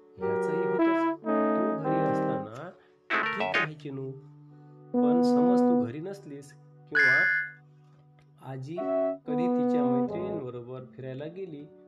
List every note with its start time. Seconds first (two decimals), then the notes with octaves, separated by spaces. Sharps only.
0.20 F#3 G4 A#4
0.77 E4
1.25 A3 C#4 D#4
1.85 D#3 G3 C4
3.10 G#3 A3 C4 D#4 E4 F#4
3.23 A3 A#4
3.40 F#2 E5
3.54 G#3 D#4 F4 G4 C#5 D#5
4.95 B3
6.95 F#6 G#6 A6 C7
8.77 C#4 F#4 E5
9.27 B3
10.08 A1 E2 G#3